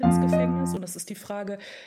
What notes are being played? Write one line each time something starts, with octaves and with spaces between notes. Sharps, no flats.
F2 F3 F5
D#5